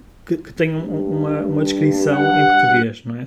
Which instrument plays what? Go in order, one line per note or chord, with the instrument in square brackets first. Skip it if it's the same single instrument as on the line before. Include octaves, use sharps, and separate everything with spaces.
[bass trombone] G2
[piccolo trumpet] F#5